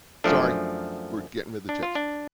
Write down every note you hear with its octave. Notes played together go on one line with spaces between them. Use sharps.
F#2 F3 A3 D4
D4
F4
D4